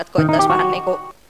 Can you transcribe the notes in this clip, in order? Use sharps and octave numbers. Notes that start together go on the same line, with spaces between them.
D#3
D#4
G4
F#4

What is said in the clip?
että koittaisi vähän niin kuin